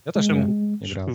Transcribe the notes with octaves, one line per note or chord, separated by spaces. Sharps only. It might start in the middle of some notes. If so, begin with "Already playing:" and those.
G#3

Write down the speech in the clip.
Ja też Czemu? nie nie grałem.